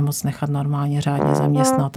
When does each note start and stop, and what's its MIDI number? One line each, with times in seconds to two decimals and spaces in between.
1.18 1.47 38
1.55 1.79 60